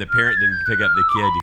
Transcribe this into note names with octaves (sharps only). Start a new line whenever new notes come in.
F6
A6
G#6
G6
F#6
F6
E6
D6
A#5
B5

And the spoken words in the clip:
the parent didn't pick up the kid. You